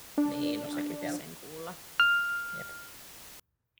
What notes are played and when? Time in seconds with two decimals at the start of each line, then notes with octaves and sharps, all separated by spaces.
0.18 D4
2.00 F6